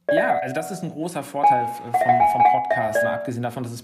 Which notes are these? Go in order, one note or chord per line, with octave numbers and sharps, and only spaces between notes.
D5
E5
F#5
G#5
F#5
E5
F#5
G#5
G#5
F#5
E5
D5